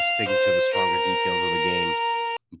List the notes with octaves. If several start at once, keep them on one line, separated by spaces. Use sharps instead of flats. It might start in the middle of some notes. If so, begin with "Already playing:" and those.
Already playing: F5
C5
A#4